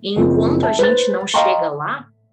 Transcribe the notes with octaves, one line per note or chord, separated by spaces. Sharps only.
F#1 F3 C4
E5 A5
B4 C5 A6
D#5 F5 G5 A#5 C6 C#6